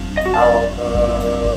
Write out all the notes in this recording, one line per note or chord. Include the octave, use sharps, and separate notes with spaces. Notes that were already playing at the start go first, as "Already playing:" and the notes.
D#5
F#4
A5
D5